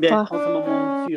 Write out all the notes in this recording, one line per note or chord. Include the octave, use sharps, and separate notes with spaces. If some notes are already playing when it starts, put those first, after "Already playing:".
D4
C#4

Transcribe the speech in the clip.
Mais pas. en ce moment, tu